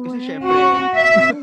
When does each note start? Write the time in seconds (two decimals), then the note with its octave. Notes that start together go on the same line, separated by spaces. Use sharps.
0.48 F#4
0.97 E5